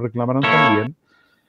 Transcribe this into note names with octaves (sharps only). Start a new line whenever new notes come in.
A#3 E4 A4 C#5